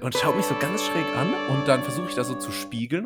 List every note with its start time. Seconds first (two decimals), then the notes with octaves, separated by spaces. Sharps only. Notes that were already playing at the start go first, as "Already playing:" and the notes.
0.15 G2 A4 B4 C#5 D5